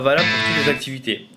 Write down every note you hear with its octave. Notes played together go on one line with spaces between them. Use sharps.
A3 E4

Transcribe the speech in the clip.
valable pour toutes les activités.